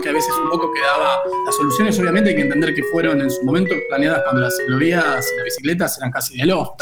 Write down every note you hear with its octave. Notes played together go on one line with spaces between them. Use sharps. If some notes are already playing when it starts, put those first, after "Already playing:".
Already playing: F#4
B4 A#5
D#6
E4
C#6
A#4 B5
C#5 C#6
B5
C#5 A#5
F#4
B5
G#4 C#6
C#6
B4 C#6
A#4
E6
C#5 G#6
C#7
B4 B6
A#6
F#4
A#6
G#4 A#6
C#5
F#4
B4
B6
A#4 C#7
C#5
C#5 F#6
E6
F#4 F#6
G#4 A#6
B4
G#4 A#6
B6
B4 B6
G#6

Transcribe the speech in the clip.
Que a veces un poco quedaba. Las soluciones, obviamente, hay que entender que fueron en su momento planeadas cuando las ciclovías y las bicicletas eran casi de loft.